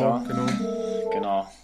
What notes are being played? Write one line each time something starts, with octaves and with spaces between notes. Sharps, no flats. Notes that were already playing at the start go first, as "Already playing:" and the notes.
B3 B4
G#3 A#3 C4 D#5 F5 E6
G3
A4 A#4 E5
A4 C#5 A5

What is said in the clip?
Ja. Genau. Genau.